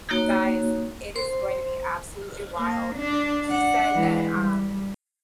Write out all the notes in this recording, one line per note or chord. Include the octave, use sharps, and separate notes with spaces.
A#3 D#4 F#4 C#5
C5 C6
A#3
D4
D4 F#5
E3 G#3
G3